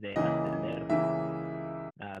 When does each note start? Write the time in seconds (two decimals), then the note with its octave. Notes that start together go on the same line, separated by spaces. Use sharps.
0.16 C#2 C#3 E3 A#3 E4 D#5
0.89 C#2 C#3 E3 A#3 E4 E5